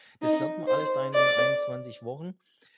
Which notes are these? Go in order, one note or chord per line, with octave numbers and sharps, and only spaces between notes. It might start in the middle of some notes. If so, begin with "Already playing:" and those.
D#4
C5
D5